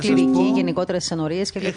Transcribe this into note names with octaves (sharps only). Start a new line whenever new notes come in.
C4 G4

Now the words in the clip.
κληρικοί, γενικότερα στις ενορίε κλπ.